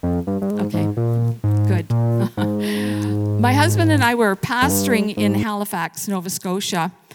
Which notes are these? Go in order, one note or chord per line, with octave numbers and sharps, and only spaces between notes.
F2
G2
G2
G#2
G#2
A#2
G#2
A#2
G#2
F2
G2
G#2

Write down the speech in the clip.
Okay, good. My husband and I were pastoring in Halifax, Nova Scotia.